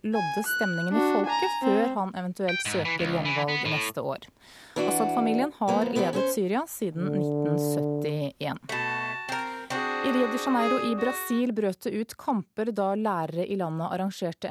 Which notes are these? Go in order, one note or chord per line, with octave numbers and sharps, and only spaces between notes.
G#5
F#6
D4 F#4
G#5 A#5
C4
G5
G#2
E3
C#2
E3
B3
A2
E3 D4 F#4
F3 A#3 B3
D#3 B3 C4 F#4 G4
C#4 G#4 C5
D3
B2 A3 F#4 A5
C4 A#4
C4 D4 F#4 G#4
G#4
F#4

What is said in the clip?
lodde stemningen i folket før han eventuelt søker gjenvalg neste år. Assad-familien har ledet Syria siden 1971. I Rio de Janeiro i Brasil brøt det ut kamper da lærere i landet arrangerte